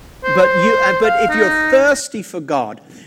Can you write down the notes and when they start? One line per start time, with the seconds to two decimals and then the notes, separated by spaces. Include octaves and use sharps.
0.24 C5
0.43 C5
1.04 F5
1.30 D#4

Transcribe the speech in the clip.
But, you, uh, but if you're thirsty for God,